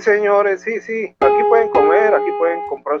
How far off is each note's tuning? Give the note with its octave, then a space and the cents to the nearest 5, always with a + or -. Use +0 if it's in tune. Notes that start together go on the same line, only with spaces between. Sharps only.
G#4 -5
G#4 -20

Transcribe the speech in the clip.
señores, sí, sí, aquí pueden comer, aquí pueden comprar